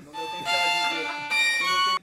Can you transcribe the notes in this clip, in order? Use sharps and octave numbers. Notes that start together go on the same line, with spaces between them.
A5
F5 A5
D4
A#6 D7
C#6 F#6